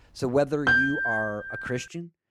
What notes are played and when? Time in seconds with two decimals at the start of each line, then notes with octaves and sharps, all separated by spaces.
0.67 G6